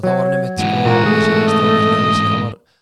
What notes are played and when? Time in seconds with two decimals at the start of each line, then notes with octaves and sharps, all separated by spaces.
0.03 F#3 F#4 C#5
0.58 G#2 E3 F#5
0.85 A#2 A#3 F#4 A#4
1.06 A3 G#4
1.47 D#5